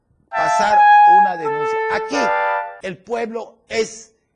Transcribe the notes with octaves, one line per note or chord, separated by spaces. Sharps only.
E5 F5 G5 A5
G#5
A4
G#4 B4 D5 F5 G5 A5